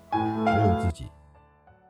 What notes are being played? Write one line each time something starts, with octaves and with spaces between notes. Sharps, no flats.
A2 G#5
A3
F5
A3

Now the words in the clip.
只有自己。